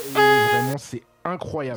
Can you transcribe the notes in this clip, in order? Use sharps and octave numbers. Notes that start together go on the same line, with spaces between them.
G#4